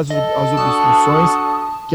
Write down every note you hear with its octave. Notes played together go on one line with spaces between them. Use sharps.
A4 D#5
D4 F#4 A5 D#6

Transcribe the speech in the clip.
as, as obstruções, que